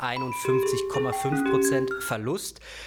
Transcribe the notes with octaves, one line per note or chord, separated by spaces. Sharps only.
B5
D7
G4
G#4
G#4
G5
C#4
G4
G#6
F6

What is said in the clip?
51,5% Verlust.